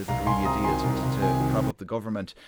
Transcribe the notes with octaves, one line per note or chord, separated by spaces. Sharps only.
C2 F5 A#5
C2 G#5 C6
C3 A#5 D#6
D#3 G#5 C6
C2
C2
C3 G#5
D#3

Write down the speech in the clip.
Is it really a deal to, to, to prop up the government?